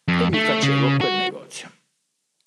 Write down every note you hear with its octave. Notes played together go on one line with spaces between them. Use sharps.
F2
A3
C#3
F#4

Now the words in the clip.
E gli facevo quel negozio.